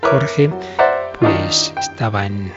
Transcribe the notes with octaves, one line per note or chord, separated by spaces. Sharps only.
A#4 B4 C#5 E5 D6
F#3
C5 D5 E5 F#5 A#5
D#3 D4 D#4 F4
G5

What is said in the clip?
Jorge, pues estaba